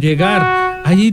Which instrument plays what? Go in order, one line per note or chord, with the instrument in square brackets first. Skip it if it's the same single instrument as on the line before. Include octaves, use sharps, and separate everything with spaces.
[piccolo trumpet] F#4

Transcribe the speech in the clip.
llegar. Ahí